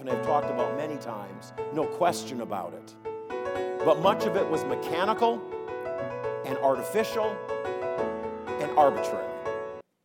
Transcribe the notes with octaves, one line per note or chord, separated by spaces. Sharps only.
B2 A3 A4 C#5
A4 C#5
B4 E5
A4 C#5
A4
A4
A2 A3
A4
F#4 B4
C#5
F#4 B4
A4 C#5
A2 E3 B3 B4 E5
A4 C#5
F#4 B4
F#4 B4
A4
F#4
F#4
F#4
A4
F#4 B4
E5
B2 B3 C#5
B4
A4 C#5
A4 C#5
B4 E5
C#5
B4
A4 C#5
A4 C#5
F#4 B4
B4 E5
E2 E3 A3 A4 C#5
A4
F#4 B4
F#4 B4
A4 C#5
B4 E5
A4 C#5